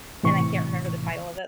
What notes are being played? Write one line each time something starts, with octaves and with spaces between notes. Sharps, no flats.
A2 C3 E3 C#6